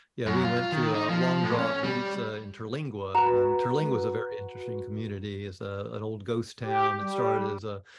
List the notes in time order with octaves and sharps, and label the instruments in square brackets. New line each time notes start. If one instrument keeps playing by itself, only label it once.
[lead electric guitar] F#2
F4
F4
D#3
D#4
F3
A2
C#4
G3
[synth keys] F#4 B4 [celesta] A#5
[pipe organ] G4
G3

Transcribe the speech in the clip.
yeah, we went to a Long Draw Pizza in Terlingua, and Terlingua Mm. is a very interesting community. It's a, an old ghost town. It started as a,